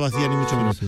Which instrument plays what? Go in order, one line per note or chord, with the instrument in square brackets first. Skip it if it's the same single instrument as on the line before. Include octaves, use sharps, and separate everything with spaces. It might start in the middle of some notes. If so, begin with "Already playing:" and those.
[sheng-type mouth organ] B3 F#4 A4 D6